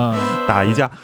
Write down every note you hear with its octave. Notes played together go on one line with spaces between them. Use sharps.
B3 D4 B4 C5 E5